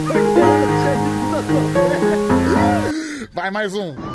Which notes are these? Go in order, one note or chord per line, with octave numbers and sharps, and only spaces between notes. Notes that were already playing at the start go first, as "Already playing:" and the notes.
Already playing: D#3
G#3 A#4
G#4
F4
G#2 G#4
D#3
G#2
G#2
D#3
F3 C#5
G#3
F2
G#2